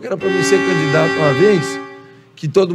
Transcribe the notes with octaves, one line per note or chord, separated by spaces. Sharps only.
C#4 G4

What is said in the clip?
que era para mim ser candidato uma vez, que todo